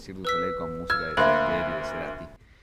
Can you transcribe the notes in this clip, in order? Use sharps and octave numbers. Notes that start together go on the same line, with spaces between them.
B4 E6 B6
E6 F6 G#6
D2 A#3 E5 B5 C6 F#6